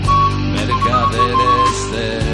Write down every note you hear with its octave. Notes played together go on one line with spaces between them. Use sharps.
C#6
C6
C#6
D#6
C#6
C#6
C6
C#6
C6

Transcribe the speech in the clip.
mercaderes de